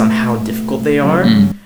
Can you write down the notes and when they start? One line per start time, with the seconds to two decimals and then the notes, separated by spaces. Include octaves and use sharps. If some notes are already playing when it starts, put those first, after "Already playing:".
Already playing: B2 A3 D#4 A4
1.01 C#3 F#3 C#4 F#4 A4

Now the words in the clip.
on how difficult they are, Mm.